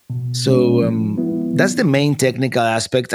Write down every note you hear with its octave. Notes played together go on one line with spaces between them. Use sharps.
B2
G#3 C#4
F3
G#3 B3 E4
D#3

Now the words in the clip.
So um, that's the main technical aspect.